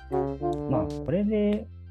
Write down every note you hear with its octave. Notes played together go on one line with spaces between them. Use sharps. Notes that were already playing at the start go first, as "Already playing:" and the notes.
C#3 F#4
D3 F4
D#4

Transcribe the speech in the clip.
まあ、これで